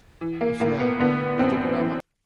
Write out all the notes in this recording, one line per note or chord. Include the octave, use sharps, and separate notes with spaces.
E3
A#3
A2 A#3
B3
D3 B3
F#2 C4
E3